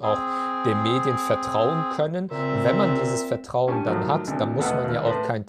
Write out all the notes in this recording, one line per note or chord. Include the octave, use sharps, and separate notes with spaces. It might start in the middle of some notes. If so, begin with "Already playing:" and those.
C4 G#4
A#2 C#3 C4 E5
G2 C#4 G4 G#5 A5 C#6
A2 D#3 F3 F#3
G#1 D2
E2 B2 A3 B4 F#5 E6
D#2
A2 B4 C6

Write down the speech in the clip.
auch den Medien vertrauen können. Und wenn man dieses Vertrauen dann hat, dann muss man ja auch keinen